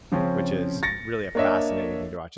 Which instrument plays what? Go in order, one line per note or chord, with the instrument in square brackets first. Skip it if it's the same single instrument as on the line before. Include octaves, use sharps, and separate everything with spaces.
[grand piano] C#3 F3 C4 C#4
A6 A#6 C#7
A#3 D4 C#5 D#5 E5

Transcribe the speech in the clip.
which is mm-hmm. really a fascinating thing to watch.